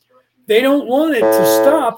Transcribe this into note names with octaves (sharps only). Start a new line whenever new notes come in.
A2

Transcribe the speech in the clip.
They don't want it to stop.